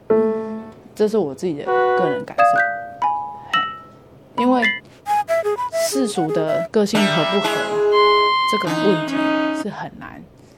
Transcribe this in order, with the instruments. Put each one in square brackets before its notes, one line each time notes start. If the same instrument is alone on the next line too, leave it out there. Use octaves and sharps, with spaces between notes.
[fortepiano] A3
[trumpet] F#4 [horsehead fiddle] B4
[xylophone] D5 F5 D#6 G#6 E7
F#6 G6 B6
G#5 B5
E6 A#6 E7 F#7
B5
A6 B6 C7 F#7
[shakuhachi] G#5
E5
G#4
B5
E5
G#4
F#5
G#4
E5
[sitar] G3 A#3 D4 [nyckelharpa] E5
[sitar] G#3 E4 G#4
[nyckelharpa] C6
[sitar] E3 [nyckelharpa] D#4
[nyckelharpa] C#4 D#4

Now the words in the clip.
嗯，这是我自己的个人感受。嘿，因为世俗的个性合不合这种问题是很难